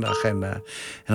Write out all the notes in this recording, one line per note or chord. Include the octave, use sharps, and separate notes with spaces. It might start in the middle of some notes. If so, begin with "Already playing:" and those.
A4 A#5 D#6 F7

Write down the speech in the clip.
de agenda. En